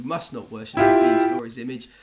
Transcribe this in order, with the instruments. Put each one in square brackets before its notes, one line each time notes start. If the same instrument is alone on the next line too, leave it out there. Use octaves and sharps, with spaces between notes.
[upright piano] E4 F4 G4 [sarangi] G5